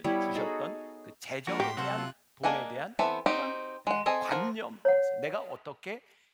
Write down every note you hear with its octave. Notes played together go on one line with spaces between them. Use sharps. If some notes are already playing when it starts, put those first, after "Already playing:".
G3 B3 E4 C#5
D#4 F#4 G#4 A4
F3 A#3 D4 F#4 A#4
A2 G4 G5 C6 D6 B6
C3 F#3 F#4 A4 C5 F5 F#6
F4
A#3 D4 G#4 D#5 F#5
E3 B3 C4 A4 E5
C4 D#4 F#4 G4
G#3 F#5
C4 G#4 A4 D#5
F3 A#4 F#5
C#5 F#5